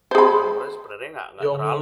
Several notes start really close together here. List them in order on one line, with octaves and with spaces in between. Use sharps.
C5 G#4 B5